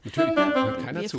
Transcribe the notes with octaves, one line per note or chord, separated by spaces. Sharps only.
E4
D4
C4